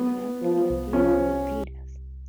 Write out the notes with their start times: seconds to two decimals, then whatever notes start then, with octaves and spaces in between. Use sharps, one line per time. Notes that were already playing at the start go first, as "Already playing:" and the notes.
Already playing: B3
0.42 F3
0.93 F3 C#4